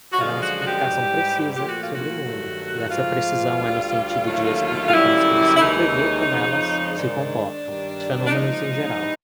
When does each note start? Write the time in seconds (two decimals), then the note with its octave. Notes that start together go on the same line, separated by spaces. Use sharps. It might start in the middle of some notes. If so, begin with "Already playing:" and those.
0.13 F#4
0.21 F#2 D3 F3 G#3 F4
0.43 F#4
0.60 F#4
0.65 G4
0.88 G#2 E3 G3
1.56 A#2 F3 A3 G4
1.69 F#4
1.82 F4
1.95 F#4
2.23 G2 D#3 F#3 A3
2.90 G#2 F3 A3 F4
3.58 D2 D3 G3
4.26 D#2 D3 F#3 A3
4.89 F4
4.94 F#2 D3 G3 E4
5.57 E4
5.61 D#2 C#3 E3 G#3 D#4
6.29 F2 C#3 F3 G#3
6.96 G#2 D#3 G#3 D4
7.63 G2 D#3 G3
8.27 D4
8.31 A#2 F3 G#3 D#4
8.99 E3 G3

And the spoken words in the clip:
ela é uma simplificação precisa sobre o mundo. E essa precisão é no sentido de explicar como as coisas são e prever como elas se comportam, os fenômenos em geral,